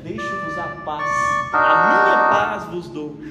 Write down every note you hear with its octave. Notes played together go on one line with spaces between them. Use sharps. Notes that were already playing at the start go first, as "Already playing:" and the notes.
D5
D5 C#6
D4 D#4 F#4 A#4